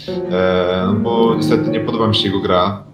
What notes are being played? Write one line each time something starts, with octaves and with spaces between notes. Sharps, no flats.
F#3
F3
A#3
G#3
F#3
F3
D#3
F3
C#4
F4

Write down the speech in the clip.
e, bo niestety nie podoba mi się jego gra.